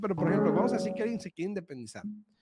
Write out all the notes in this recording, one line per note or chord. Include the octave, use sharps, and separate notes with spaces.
D3
G#3
C#4
A#3
F#3